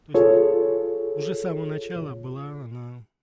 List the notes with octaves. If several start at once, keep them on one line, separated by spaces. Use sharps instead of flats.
F4 G#4 A4 C#5